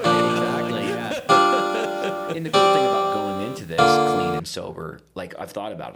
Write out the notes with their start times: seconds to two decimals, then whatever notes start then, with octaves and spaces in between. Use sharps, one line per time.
0.04 A#2 F3 D4
1.29 G3 D4 F4
2.54 G3 C4 G4 D5
3.78 D3 A#3 F4